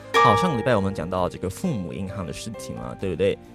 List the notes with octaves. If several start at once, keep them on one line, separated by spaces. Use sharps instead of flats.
A#4 G#5 D6